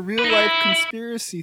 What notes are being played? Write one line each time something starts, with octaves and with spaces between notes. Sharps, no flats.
B4
D#4
E4